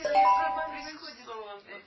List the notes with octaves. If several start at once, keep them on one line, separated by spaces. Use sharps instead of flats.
D5
G5
B5